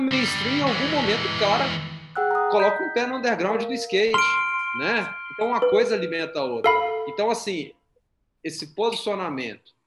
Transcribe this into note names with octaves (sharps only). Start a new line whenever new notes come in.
D3 G3
E3 G#3
G#4 F#5 G5 E6 F#6
A#5 D#6
D#5 G6 B6
A#4 F5
C6 F6 D7
B4
A4 F5 B5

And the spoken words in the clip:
mainstream, em algum momento, o cara coloca um pé no underground do skate. Né? Então, uma coisa alimenta a outra. Então, assim, esse posicionamento,